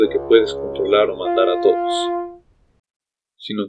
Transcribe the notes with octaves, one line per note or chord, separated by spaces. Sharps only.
C#2
F4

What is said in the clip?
de que puedes controlar o mandar a todos, sino